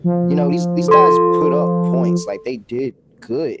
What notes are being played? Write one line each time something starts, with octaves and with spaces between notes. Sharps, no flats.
F3
A4 C6